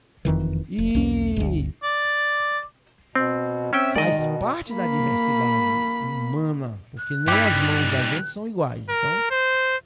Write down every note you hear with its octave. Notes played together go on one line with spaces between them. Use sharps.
F#1 F2 D#3 E3
F1
B1 E2 C#4
G1 D2
D5
B2 C4
C4 C#4 E5 G5
D#3 G#3 D5 D#5
B2
A#3 B5
F#6
G2 D#3 G3 E4 G4
A#4
C5